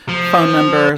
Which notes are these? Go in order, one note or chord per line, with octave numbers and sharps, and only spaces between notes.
F3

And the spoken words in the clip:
phone number.